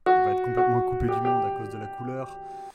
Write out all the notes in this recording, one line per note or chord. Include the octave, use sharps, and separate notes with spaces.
F#4
F#4
G4
G4